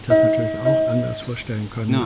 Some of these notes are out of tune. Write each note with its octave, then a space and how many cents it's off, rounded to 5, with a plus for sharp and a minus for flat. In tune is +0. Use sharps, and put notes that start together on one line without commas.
D#4 +40
D#4 +35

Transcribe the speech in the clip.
das natürlich auch anders vorstellen können, Ja.